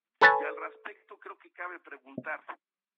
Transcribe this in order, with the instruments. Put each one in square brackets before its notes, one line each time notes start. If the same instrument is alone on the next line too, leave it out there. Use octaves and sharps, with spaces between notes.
[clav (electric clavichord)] A4 B4 C#5 G#5 A5